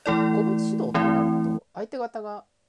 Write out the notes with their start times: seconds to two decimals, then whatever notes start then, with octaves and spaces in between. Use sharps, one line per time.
0.06 E3 A3 E4 A4 D5
0.94 E3 A3 C4 E4